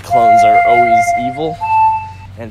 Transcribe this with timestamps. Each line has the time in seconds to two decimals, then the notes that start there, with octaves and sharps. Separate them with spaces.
0.10 F5
1.61 A5